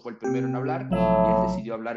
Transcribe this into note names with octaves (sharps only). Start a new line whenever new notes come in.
C3 C4 G4
A#1 A2 F3 F#3 E5